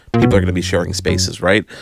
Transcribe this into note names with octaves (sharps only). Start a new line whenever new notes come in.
A#2
B2
F#2
F#2